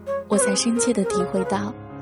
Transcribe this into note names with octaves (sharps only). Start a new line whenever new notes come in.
C#5
C#5
B4
A#4
A#4
G#4
A#4
B4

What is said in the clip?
我才深切的体会到。